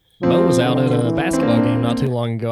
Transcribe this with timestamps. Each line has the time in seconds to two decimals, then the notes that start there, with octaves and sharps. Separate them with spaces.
0.22 F3 C4
0.63 D3
1.04 E3
1.33 C4
1.43 A#3 D4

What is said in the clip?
Mo was out at a basketball game not too long ago.